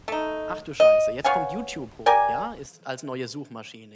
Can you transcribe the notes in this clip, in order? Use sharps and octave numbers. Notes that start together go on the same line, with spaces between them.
A3 D#4
D#5
B3 C#5 F5 G#5
G4 A#4 D5 G#5